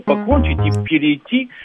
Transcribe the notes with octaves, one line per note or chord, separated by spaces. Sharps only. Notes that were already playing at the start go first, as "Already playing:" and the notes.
G#3
D#2
G#2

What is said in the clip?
покончить и перейти